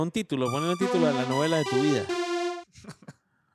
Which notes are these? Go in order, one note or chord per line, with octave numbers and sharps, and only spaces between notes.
D6
B3
B5
G4
F4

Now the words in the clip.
un título, poner un título a la novela de tu vida.